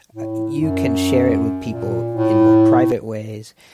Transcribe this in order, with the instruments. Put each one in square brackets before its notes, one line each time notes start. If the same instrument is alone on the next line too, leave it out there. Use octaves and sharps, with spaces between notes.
[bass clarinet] A2
F#2
A#2
A2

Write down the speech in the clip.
Uh, you can share it with people in more private ways.